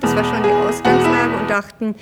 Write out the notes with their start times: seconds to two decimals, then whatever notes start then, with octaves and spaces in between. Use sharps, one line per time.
0.03 E2 B2 G#3
0.44 G#4
0.85 E2 B2 G#3 F#4
1.04 E4